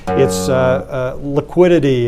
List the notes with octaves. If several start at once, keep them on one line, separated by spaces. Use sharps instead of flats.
F#2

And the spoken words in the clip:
its uh, uh liquidity?